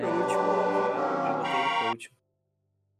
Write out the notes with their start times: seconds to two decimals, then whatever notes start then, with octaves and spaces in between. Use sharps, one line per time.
0.01 F#3 G#3 D4 G4 B4
0.94 D#3 F#3 A#3 C4 C#4
1.43 F5 G5 A#5 B5 C#6